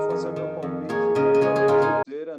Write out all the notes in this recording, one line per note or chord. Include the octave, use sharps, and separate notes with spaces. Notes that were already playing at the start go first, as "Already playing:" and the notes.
Already playing: D#3 G#4 A#4 D#5
F2
D#3
F2
A#3 G#4 C#5
C#3 A#4 D#5
D#5
G#3 G#4 C#5
G#4 C#5
G#2 F4 A#4
D#4 G#4